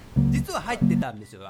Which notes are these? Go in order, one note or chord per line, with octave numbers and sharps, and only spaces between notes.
C#2 C#3 F#3 A#3
C#3 F#3 A#3